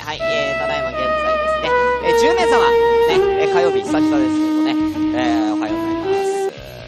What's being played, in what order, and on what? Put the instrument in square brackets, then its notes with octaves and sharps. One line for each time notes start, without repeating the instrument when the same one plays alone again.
[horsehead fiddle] E5
D#5
B4
A#4
A#4
G4
D#4
D#4
E4
G4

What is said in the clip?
はい、えー、ただいま現在ですね、えー、10名様、ね、えー、火曜日久々ですけどもね、えー、おはようございます。